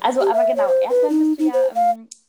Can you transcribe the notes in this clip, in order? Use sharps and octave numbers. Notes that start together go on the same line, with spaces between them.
G4
E5
C#5
C5
B4
D#4
D#4
C5
F5